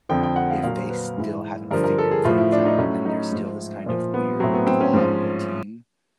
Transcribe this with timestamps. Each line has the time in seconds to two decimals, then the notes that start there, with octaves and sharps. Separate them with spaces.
0.09 F2 D3 F3 G5
0.23 G5
0.36 F#5
0.50 F5
0.63 A#2 F#3 F5
0.77 C5
0.90 B4
1.18 G#2 E3
1.71 G2 D3 F3 A#4
1.84 A#4
1.98 A4
2.11 G#4
2.24 A2 F3 F4
2.38 E4
2.52 D4
2.65 D#4
2.78 A2 F#3 C#4
3.05 D#4
3.32 G#2 F3
3.86 A#2 F3
4.14 B3
4.40 A2 F#3 C4
4.54 B3
4.67 C4
4.81 C#4
4.93 G#2 F3